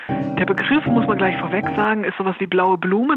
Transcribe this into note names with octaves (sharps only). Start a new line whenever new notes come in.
C3 D#3 G3 C#4 G5
C3 D#3 G3 C#4 F5
G5
D#3 A#3 C#4 G5